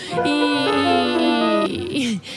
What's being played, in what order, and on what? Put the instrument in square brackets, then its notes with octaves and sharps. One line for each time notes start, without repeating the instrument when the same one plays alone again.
[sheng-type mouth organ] F4
[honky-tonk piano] B4
[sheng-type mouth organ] D4
[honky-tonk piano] B4
[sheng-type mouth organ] D4
[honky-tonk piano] G#4 [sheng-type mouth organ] A4
[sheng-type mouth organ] F4
[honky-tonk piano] G#4
[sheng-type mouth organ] D4
[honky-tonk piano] E4
[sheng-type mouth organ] D4
[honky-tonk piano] E4 [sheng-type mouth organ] D#5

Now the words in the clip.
E, e,